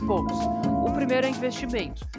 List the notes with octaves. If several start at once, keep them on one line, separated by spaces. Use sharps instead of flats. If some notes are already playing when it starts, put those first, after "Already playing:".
Already playing: A2 E3 G#3 C#4 C6
B5
F5
E5
A2 E3 G#3 C#4 F5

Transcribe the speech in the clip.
pontos. O primeiro é investimento,